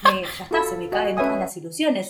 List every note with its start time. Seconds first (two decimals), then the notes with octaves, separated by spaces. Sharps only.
0.51 F4 F#4 A4 B5 E6
0.92 F#4 D#5 F#5 G#5
1.17 C#4 B4 C#5 E5 G#5 D#6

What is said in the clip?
ya está, se me caen todas las ilusiones.